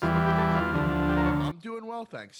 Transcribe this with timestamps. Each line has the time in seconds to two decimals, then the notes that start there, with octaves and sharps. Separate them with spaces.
0.02 E2 E3 G3 F4
0.14 F4
0.26 G4
0.38 A4
0.55 F4
0.73 D2 D3 F3
1.09 G4
1.17 A#4
1.26 C#5